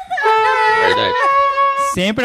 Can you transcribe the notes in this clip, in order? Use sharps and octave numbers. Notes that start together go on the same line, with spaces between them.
A4
A4
B4
C#5
C#5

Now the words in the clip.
Verdade. Sempre